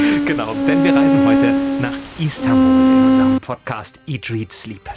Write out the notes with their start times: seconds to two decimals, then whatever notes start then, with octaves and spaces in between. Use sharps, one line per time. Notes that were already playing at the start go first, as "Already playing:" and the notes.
Already playing: D4
0.54 C#4
2.40 C4